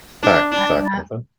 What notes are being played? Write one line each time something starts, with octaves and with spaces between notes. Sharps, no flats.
D4
D4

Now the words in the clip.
Tak, tak. Mhm.